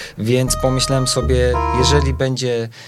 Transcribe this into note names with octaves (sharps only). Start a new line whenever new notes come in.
D#1 D#5
D2
E4 F4 A#4
D#2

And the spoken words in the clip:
Więc pomyślałem sobie, jeżeli będzie